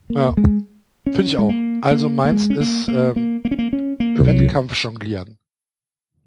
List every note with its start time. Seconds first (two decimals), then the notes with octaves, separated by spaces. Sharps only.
0.10 A#3
0.37 G#3
1.07 C#4
1.39 G#3
1.49 A#3
1.91 A#3
2.25 A#3
2.32 G#3
2.50 C#4
2.60 A#3
2.88 A#3
3.16 A#3
3.45 A#3
3.51 C#4
3.59 A#3
3.73 C#4
4.00 A#3
4.28 F#3